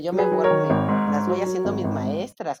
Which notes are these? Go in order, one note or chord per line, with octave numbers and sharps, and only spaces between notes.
F#3
G#4 B4
F#3
A#4 C#5
D#3
G#1
G#2
G#2
F#3
F#3
G#1
G#1
G#2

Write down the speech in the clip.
yo me, me las voy haciendo mis maestras